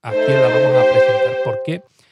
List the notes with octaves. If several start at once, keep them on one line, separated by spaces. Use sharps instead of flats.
A3 D#4 A4 C5
G4 C5